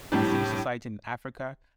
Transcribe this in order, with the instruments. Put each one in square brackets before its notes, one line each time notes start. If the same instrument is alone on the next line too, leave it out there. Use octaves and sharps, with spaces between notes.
[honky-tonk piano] A2 G3 D4 G4